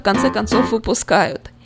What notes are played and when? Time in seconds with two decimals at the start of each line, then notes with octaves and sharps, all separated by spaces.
0.14 F2
0.52 F2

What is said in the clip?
конце концов выпускают.